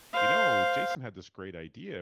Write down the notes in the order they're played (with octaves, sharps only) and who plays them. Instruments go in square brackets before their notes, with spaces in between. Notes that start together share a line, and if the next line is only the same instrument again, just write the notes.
[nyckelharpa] C5 F5